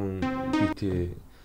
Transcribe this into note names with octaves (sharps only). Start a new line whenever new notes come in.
C4
D#4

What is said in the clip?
хүн битээ